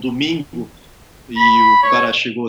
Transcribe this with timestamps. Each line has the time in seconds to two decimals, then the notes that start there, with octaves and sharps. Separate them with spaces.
1.37 B5
1.83 C#5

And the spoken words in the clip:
domingo e o cara chegou,